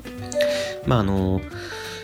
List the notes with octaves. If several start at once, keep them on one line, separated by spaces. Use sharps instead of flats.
F#4
D4
C#4
G4
F#4